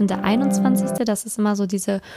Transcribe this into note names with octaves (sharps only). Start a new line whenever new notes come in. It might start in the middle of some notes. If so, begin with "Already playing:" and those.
Already playing: D4 F4
C2 C3 G3
F3 C4 F4
E3 G3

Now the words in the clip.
und der 21., das ist immer so diese